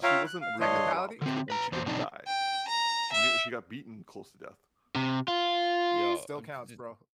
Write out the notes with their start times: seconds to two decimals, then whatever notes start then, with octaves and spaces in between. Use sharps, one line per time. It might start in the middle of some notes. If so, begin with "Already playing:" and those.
0.03 F4 C#5 E5 F5 G5 A#5
0.26 F#6
0.41 F5
0.60 G2 D4 C#5 D#5 C6
1.22 D3 C4
1.50 B4 A#5
1.72 E2 C5
1.86 B2 D3 F#3 C4 D4 D#4
2.27 G5
2.68 A#5
3.12 E5
4.96 C3
5.28 F4